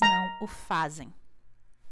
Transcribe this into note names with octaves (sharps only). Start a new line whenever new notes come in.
A#5